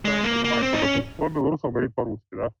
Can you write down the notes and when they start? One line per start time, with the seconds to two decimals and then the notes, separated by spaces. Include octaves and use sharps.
0.05 G#3
0.24 A#3
0.44 A#3
0.63 C4
0.73 D#4
0.82 C#4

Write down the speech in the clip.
Сами понимаете, большинство белорусов говорит по-русски, да.